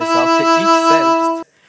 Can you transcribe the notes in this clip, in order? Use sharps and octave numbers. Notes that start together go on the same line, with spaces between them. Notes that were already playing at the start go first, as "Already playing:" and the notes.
Already playing: E4